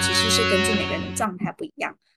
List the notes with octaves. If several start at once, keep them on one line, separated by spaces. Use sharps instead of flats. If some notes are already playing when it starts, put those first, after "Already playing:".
Already playing: F#2 F#3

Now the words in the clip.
其实是根据每个人的状态不一样，